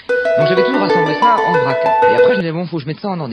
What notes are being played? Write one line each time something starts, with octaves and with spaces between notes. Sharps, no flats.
B4
E5
F#4
B4
D4
A4
D5
B5
A4
B4
E5
A5
B4
B4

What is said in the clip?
Donc j'avais tout rassemblé ça en vrac. Et après je me disais bon faut que je mette ça en ordre.